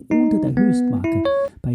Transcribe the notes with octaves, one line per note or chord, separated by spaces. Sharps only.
D#4
B3
E4
C#5